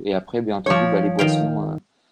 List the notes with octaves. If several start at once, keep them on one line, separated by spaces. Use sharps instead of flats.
F3 C#5
D#3 F5 G5